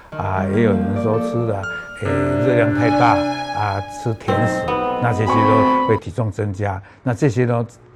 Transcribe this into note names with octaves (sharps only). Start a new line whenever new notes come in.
D#3
D#3
G3
A#3
F3
D5
A4
F6
C3 D4 D5
G#5
B1 C4 D#4
B3
D3 A3 C4 F#4 G#5 B5 C#6